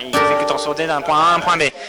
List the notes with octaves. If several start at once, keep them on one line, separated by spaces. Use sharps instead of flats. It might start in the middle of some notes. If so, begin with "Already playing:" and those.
D4 G4 A4 A#4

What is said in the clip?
Il fait que transporter d'un point A à un point B.